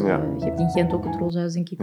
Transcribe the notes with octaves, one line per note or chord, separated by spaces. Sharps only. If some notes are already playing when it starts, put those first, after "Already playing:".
Already playing: D3 E3
E2
C#3
E2 E5
E5
E3 F#5
E2 A5
G#2 A5
E3 G#5